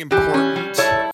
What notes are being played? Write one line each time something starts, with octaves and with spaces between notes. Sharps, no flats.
E3 G4
C#4
G3
E4 A4 C#5